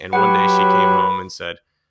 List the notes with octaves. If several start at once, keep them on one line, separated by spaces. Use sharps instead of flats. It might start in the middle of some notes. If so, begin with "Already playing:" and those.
F#3 G4 B4 F#5